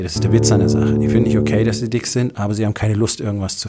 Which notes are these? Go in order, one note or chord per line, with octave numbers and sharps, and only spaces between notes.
D2 A2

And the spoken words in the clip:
Das ist der Witz an der Sache. Die finden nicht okay, dass sie dick sind, aber sie haben keine Lust, irgendwas zu